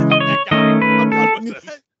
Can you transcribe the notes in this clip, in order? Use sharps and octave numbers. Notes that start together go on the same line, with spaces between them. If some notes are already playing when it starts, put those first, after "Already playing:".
Already playing: C#3 E3 G#3
D#5
C#5
D#3 A3 C#4 D#5
B4
A4